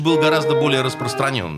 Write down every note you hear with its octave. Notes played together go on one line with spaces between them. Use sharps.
D#3 A#4
G#3
A#4
C3
G#4
D#3
C3 G#4
G4
F4